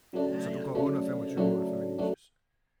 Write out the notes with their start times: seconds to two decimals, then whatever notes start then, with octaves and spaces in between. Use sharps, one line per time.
0.13 C#3 F#3 A3 D4
0.75 C#3 F#3 A3 D4
1.36 C#3 F#3 A3 D4
1.98 F#3 A3 D4